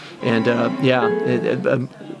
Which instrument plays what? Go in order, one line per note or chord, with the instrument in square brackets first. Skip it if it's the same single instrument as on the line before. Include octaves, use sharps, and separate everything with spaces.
[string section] C4 C#4 B5
[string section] F#3 A3 B3 [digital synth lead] G#4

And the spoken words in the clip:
And uh, yeah, it, it, um,